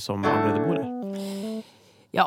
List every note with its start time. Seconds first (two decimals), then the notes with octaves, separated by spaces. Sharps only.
0.22 D3 F#3 A3 D4 E4 A4
0.43 D4
0.64 C#4
0.83 B3
1.03 G3
1.43 A3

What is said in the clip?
som allerede bor her? Ja,